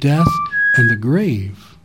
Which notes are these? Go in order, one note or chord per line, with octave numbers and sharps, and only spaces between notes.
D6
G#6